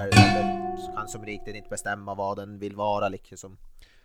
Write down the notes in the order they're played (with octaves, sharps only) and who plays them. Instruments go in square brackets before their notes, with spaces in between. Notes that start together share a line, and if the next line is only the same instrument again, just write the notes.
[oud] F4 F#4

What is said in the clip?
är det så det kan som riktigt inte bestämma vad den vill vara liksom.